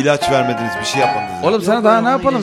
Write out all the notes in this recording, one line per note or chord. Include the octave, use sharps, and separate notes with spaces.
F3 F5
C#4
F3
G#3
C#3 G#5
F#5